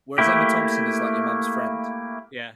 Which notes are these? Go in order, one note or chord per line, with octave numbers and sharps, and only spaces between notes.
A3 A#3 E4 G4